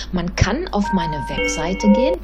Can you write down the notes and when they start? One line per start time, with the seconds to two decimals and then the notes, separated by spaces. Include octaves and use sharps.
0.84 A#5 G6
1.38 D4 B4 C#7 F7 G7
1.80 C5 A#5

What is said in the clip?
man kann auf meine Webseite gehen,